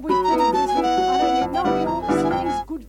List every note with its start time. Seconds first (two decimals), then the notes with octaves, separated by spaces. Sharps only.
0.09 F#3 B5
0.24 A#5
0.30 B3 E4
0.39 A#5
0.53 F#3 A5
0.68 G#5
0.75 B3 E4
0.83 F#5
0.97 F#3
1.19 B3 E4
1.41 F2
1.54 G5
1.64 D3 G3 B3 E4 F#5
1.86 F2 A#5
2.02 G#5
2.08 D3 G3 B3 E4
2.16 F#5
2.24 G#5
2.31 F2 G5
2.45 G#5